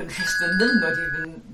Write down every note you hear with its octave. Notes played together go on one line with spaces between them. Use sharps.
G#6
F#6
G#6
F#6
G#6
F#6
G#6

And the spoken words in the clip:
interest in them, not even